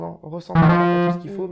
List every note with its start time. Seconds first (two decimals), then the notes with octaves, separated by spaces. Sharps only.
0.55 E3
0.62 D#3
0.69 F3